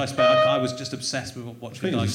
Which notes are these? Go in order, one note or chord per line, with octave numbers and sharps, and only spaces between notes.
D#5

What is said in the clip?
I spent. I, I was just obsessed with I watching a Diagnosis.